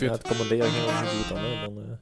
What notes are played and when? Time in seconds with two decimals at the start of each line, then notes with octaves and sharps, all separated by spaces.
0.25 A3 F#4
0.61 E2 D#3 D4
0.87 A2 E3 D#4
1.03 F3 C4
1.35 D#3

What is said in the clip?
Ja, het commanderen ging ook niet zo goed dan, hè. Dan, eh,